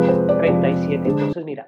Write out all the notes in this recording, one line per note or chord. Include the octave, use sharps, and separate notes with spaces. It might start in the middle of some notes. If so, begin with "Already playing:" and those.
Already playing: F2 C3 F3 G#3 B4
C5
D5
F2 C3 F3 G#3 D5
D3 G#3 D4 C5